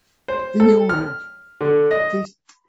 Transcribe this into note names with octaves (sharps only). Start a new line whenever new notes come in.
C5
A4
F6
D3
D#5